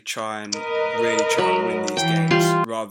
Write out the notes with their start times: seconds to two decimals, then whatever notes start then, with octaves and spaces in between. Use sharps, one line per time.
0.55 A#4 B4 D#5
1.38 F#3
1.97 E3 G5
2.31 G3 F4 C6